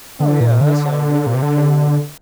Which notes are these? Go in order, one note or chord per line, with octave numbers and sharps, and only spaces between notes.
D3
A#2
D3
A#2
C3
D3